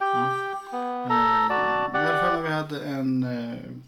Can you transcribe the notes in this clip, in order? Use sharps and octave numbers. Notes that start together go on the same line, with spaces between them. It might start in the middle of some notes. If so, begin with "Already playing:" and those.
G4 G5
B3
A4 A#5
F#4 D5 A5
G4 D5 F#5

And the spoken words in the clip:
Ja. Eh, jag hade för mig att vi hade en eh,